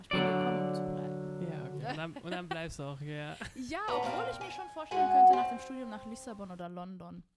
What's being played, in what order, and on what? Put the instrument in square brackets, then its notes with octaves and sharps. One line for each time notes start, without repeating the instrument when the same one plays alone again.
[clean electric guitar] D3 F#3 D5
[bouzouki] A2 B3 A#5
A#2 A#3 C4 F5
G#5
G#3 F#4 F#5 G#5
C4